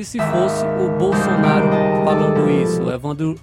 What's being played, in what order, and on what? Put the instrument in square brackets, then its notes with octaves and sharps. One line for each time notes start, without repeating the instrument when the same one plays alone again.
[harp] G#1 D#2 E5
D#2 C#3 G3 G#3 C5
C#2 C3 D#3 D7
D#5 A5
A4 D5
B2 F3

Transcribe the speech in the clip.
e se fosse o Bolsonaro falando isso. Evandro,